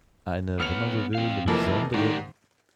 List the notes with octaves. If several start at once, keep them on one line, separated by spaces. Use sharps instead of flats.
B3 B4 C#5 F6 C#7 F7
C4 F5
F1 F2 A2 E3 A#3 E4
G#2 D#3 G4 A#4 D5